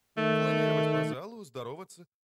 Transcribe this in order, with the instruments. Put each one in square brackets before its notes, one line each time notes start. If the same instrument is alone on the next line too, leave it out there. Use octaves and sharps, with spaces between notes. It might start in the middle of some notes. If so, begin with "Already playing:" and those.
[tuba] D#3 [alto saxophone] A3